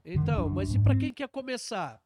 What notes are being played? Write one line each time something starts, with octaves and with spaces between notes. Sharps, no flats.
F#2 D3 D#3
C2 F#2 D4
G#2
C4